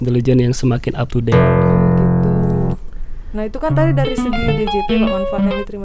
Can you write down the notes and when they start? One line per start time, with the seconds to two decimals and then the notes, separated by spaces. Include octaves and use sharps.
1.32 F1
3.70 C#3
4.05 A4
4.18 B3
4.33 F5
4.48 A4
4.67 G#5
4.89 A3
5.07 C#5
5.38 G3
5.51 C5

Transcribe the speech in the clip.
intelijen yang semakin up to date. Oh gitu. Nah itu kan tadi dari segi DJP Pak manfaat yang diterima